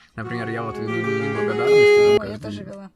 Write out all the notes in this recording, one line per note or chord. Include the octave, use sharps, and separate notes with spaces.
F3 F#4
C#3
C#3
G#3
F3 G4
C#3 G4
C#3
G#3
F#3 G#4
B2 G#4
F#3
B2